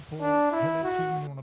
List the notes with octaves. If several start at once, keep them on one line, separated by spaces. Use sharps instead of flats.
D4
E4
F#4